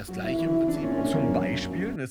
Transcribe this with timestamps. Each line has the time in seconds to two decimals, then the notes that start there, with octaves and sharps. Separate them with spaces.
0.08 F#3 F#4
0.23 E4
0.38 E3 E4
0.53 E4
0.67 C#3 D4
0.83 A#2 C#4
0.92 D4
0.97 G2 C#4
1.12 E2 A#3
1.27 F#2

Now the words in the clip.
das gleiche im Prinzip. Ne? Zum Beispiel, das